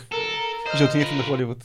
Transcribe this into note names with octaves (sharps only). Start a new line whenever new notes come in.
A4 A#4
C5 D#5 F6
F4 A#4 B4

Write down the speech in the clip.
в жълтините на Холивуд.